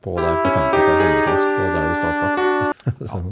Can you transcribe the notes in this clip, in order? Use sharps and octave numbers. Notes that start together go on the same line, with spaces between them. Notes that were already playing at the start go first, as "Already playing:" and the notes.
E4 G4
C#4
D#4 G4
G#4
D4 G4
D4 F#4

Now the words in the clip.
på der på 50-talls amerikansk. Det var der du starta. ja,